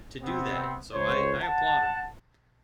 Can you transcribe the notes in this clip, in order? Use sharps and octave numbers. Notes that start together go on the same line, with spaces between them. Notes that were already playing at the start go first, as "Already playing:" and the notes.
C3 B3 C4
C#2 C5 C#5
F#5 A5